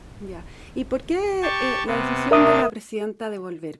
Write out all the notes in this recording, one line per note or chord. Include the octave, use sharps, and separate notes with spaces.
G4 A5 C#6
C3 B3
C3 A#3 D4 A#4 E5 D#6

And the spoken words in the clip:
Ya. ¿Y por qué eh, la decisión de la presidenta de volver?